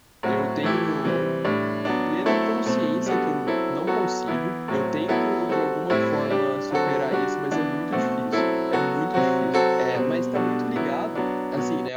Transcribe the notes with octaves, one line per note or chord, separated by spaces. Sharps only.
A2 F#3 C4 F#4
E3 A3 E4 G4
C3 E3 G3 C4
A2 G3 D4
F#3 B3 D4
F#3 A3 C4 E4 A4
B2 A3 C4
G3 B3 D4 F#4 A4
F#3 C4 E4 A4
F#3 B3 F#4 A4
E3 B3 E4
A2 F#3 C4
F#3 B3 E4 A4
G3 C4 F#4 A4
A2 G3 C4 E4
G3 D4 G4
D3 F#3 C4 F#4 A4
G3 D4 F#4
E3 B3 D4
B2 A3 C4 F#4 A4
F#3 C4 E4 A4
F#3 B3 F#4 A4
C3 F#3 C4 F#4
F#3 C4 F#4 A4
B2 G3 C4
B2 G3 D4 F#4 A4
B2 F#3 B3 E4
F#3 B3 D4
B2 F#3 B3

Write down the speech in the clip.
eu tenho plena consciência que eu não consigo. Eu tento, de alguma forma, superar isso, mas é muito difícil. É muito difícil. É, mas está muito ligado, assim, né?